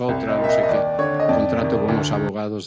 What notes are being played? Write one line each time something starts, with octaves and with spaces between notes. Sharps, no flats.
C2
D#5
A#2
E5
D#5
D#5
D#2 D5
D3 C#5
D#5
F2 D5
C3 D#3
D2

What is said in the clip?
otra, no sé qué contrato con unos abogados